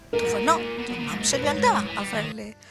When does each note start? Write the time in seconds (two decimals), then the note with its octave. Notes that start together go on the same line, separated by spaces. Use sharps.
0.13 A#2 A#4
0.23 G#2
0.35 A#2
0.45 G#2
0.56 A#2
0.78 B2
0.88 B2
0.99 A#2
1.10 G#2
1.20 G#2
1.31 B2 B4
1.41 G#2 C#5
1.56 G#2
1.71 G#2
1.85 E3
1.99 G3
2.13 D#3